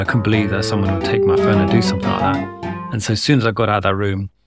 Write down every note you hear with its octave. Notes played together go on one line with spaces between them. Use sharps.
D#2
A2
E3
G4
G#3
E3
F#3
B4
A#3
C#3
F4
F3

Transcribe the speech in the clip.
I couldn't believe that someone would take my phone and do something like that. And so as soon as I got out of that room,